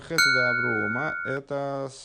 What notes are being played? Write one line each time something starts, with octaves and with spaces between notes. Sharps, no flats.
F6 F#6 C#7